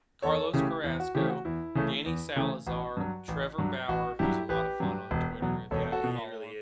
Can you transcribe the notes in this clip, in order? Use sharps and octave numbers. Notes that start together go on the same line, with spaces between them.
E2 A4 C#5
C#3 E3 A3 C#4 E4 G4
E2 E4
F#4
C#3 E3 A3 C#4 E4 G4
F#4
E2 E4
C#3 E3 A3 C#4
E2
C#3 E3 A3 C#4
A1 F#4
G2 F#3
A1
G2 F#3
A1 F#4
G2 F#3 E4 G4
A1 G4 B4
G2 F#3
E1
E2 B2 F#3
E1 A4 C#5
F#4 A4
B2